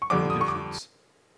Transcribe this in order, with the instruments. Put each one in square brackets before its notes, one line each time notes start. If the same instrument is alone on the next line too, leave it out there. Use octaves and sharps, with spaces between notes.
[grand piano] C#6
F2 D3 G3 D6
D#6
C#6
D6